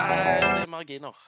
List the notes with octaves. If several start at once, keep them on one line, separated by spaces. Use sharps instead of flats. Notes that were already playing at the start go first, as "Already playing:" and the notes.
Already playing: E3
E2
E2
G3 C5